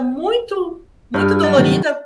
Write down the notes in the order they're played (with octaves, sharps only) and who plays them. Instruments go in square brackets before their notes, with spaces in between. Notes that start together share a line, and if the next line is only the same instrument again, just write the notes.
[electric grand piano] G2 [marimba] G4 F6
[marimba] F#3
[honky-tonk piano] A2 C3 D#3 [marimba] F#3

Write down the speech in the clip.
muito, muito dolorida,